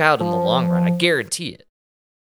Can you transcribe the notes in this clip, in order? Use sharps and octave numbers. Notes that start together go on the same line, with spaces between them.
F3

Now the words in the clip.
out in the long run. I guarantee it.